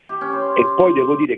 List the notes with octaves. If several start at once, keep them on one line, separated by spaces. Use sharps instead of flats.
G4
C#4
C5